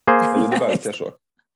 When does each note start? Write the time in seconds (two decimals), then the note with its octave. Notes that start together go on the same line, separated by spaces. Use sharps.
0.08 A#3 G#4 C5